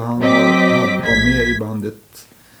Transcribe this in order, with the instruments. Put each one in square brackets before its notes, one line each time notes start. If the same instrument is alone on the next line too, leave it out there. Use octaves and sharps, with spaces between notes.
[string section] F#3 C4 D#5 D6 B6
A#1 G#6 B6